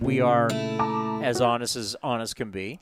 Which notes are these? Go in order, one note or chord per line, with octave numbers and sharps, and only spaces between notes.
A#2 C#3
A3 E4
A5 A#5 D6
F#4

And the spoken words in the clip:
We are as honest as honest can be.